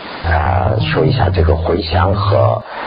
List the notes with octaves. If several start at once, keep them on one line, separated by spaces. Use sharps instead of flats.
E2
F#2
A2
D#3
C#3
A2
F#2
E2
F#2
G#2
A2